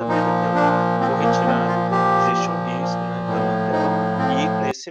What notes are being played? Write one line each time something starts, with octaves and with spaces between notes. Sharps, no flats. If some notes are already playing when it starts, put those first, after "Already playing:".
Already playing: A#2
F3 D#4
A#2 D4
F3 C4
A#3
A#2 C4
F4
F3 G4
A#2
F3
A2
F3 D#4
A2 C4